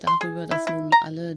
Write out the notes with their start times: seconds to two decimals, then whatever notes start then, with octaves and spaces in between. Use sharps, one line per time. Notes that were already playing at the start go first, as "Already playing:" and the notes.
0.07 C6
0.21 G#4
0.51 E4
0.67 E4
0.92 A#5